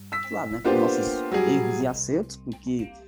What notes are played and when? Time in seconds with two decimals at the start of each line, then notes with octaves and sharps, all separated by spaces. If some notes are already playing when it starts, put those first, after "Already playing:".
0.12 E6 B6
0.65 A#3 B3 D4 F4 G4 C5
1.31 F#3 G3 G#4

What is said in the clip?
Claro, né? Com nossos erros e acertos, porque